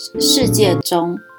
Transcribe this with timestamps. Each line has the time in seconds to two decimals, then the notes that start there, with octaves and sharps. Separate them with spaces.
0.15 C4 D4 D#4 F4 A4
0.42 A#2 F#3 G#3 C#4 F4 G#4
0.61 D3 E3 F#4 A4 C#5 F5